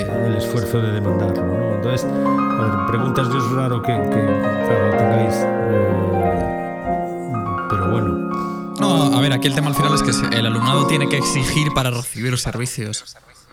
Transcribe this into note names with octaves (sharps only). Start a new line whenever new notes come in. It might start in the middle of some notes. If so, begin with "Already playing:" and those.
Already playing: D#5
A#2 G3 A#3
F3 A#3 C#4 C5
C#5
D#5
C#5
C5
C5
C#3 G#3 C#4 C5
C#5
C6
D#6
D#6
F6
C#6
D#6
C3 F3 A#3 F6
D#6
C#6
F5
C#3 G#3 C#4 D#5
C#5
C5
D#5
A#4
C5
C#5
D#5
A#2 G#3 C4 F5
G5
G5
C#5
C5
A#4
C#5
C5
F3 C4 A#4
G5
F5
D#5
F3 C4 F5
D#6
C#6
F6
D#6
F3 G#3 C#4 D#6
C#6
C#3 G3 C#4 C#6
C#3 G#3 C4 C#6
D#6
F6
F6
C6
F3 A#3 C#4 C#6
C6